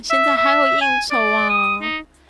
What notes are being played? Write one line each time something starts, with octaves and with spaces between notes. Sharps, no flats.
E5
E5
G#5
D5
D#6
D#4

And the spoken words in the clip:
现在还有应酬啊？